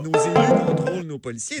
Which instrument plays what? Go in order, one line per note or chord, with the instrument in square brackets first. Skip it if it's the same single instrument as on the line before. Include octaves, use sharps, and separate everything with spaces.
[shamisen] A4 D#5
[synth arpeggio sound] D3 A#3 A#4 [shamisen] C4
[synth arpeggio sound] F3 G#3
D3 E3
C5